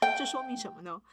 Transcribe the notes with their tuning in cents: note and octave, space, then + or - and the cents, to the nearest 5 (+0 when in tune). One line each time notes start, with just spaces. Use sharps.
G5 -5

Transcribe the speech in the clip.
这说明什么呢？